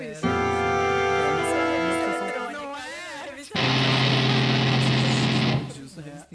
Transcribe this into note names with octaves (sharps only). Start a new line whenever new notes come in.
F2 A#2 B3 G4 A4 F5
E4
D2 C3